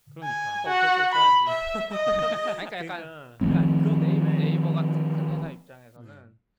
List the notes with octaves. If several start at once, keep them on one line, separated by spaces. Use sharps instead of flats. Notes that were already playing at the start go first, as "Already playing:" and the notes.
G#5
F#4
B5
E5
D#5
D#3 F3 A3 C4